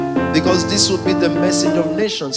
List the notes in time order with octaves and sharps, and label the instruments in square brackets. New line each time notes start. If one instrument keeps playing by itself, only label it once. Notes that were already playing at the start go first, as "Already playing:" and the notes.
Already playing: [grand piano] C#3 F4
F2 C4
A2 C4
A2
F3 D4
F3 D4
E3 D#4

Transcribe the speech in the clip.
because this will be the message of nations.